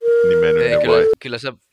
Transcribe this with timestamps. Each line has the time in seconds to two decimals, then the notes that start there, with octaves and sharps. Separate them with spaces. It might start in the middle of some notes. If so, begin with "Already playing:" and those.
0.03 A#4
0.70 D5
0.87 A4